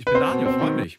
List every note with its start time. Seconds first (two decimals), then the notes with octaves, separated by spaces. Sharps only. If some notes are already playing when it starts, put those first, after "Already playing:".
0.07 B4
0.15 C4 C5
0.31 B2
0.46 C4
0.61 D#3